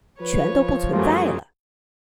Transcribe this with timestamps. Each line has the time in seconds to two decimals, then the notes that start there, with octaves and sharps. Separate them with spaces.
0.20 F3 B4 C#5
0.93 F#2 C#3 F#3 G3 A3 A#3 F4 G#4